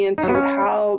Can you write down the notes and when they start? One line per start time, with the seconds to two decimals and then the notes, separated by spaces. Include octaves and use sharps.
0.18 D#4
0.24 F#3
0.29 B3
0.35 C#4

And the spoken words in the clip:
into how